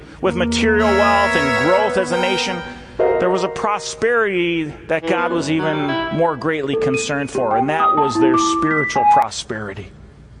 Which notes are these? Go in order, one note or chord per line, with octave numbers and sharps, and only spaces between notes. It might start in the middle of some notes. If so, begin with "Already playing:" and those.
E2 A#3
A#4 C#5 E5
B3
A#4 G5
F#4 G4 A#4 C5 D#5 F5
E3
B3
F#2
F#3
G3
E4
A4
D#7
G4
G5
D#6
A5
E4
D6
B6
G#5